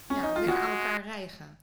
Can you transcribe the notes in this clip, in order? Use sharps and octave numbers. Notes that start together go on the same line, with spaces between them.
C#4
D#4
F4
G#3 F#4